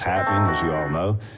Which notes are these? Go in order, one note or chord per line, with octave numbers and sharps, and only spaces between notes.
B4
C4
A3
D#4
F#4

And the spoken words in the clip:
happening, as you all know,